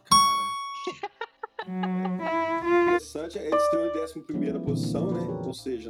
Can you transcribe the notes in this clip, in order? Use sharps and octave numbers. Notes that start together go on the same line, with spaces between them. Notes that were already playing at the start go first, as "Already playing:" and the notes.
C#6
F#3
E4
F4
D5
F3 G3 G#3 B3 C#4 E4
A#2 D3 E3 A#3 C4
F3 D5
F#4 A4 B4
G4 G#4 A#4 C#5